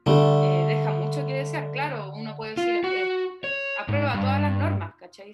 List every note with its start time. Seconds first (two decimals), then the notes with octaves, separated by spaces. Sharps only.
0.06 D3 G3 A3
2.57 F4
2.84 F#4
3.44 C#5
3.88 G#2
4.14 G2